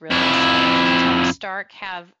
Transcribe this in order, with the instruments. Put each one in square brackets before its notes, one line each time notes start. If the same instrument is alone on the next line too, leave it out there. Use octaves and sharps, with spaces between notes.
[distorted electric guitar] F2 E4